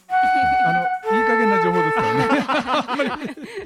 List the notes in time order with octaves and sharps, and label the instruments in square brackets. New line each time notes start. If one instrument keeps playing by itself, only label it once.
[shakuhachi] F#5
A4
A4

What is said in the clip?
え あのいい加減な情報ですからね。